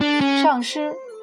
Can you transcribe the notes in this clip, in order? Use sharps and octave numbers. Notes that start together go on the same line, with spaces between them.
D4
C#4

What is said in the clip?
上师、